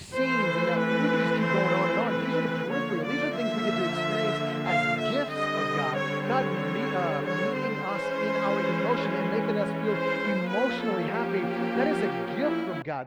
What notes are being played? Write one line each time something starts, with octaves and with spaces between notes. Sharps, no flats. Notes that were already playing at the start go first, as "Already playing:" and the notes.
E3 A3 C4 C5
B4
C5
B4
D3 F3 A#3 C#5
D5
E5
F5
E5
D3 G3 C4 D#5
C#5
C#5
C#5
C5
E3 G#3 C#4
C5
F3 A#3 C#4 B4
A4
G4
E4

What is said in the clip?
scenes, and the, we could just keep going on and on. These are the peripheral. These are the things we get to experience as gifts of God. God me, uh, meeting us in our emotion and making us feel emotionally happy. That is a gift from God.